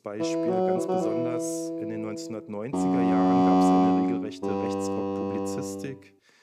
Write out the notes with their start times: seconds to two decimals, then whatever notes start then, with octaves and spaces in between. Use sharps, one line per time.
0.20 E3
0.48 F#3
0.76 E3
0.88 F#3
1.00 E3
2.73 F#2
4.43 G2